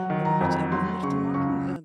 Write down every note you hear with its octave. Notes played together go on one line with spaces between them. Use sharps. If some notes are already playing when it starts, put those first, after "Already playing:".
Already playing: F#3 F#5
D#3
A#5
F2
F#3 C6
C#3 C#6
C#2 C#6